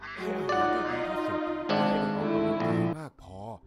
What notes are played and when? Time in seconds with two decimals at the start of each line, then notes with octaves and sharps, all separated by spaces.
0.17 F#3 G#3 F#4
0.49 D#4 F4 D5 F#5
1.69 G#1 G#2 D4
2.17 D3 A3 E4
2.60 A#1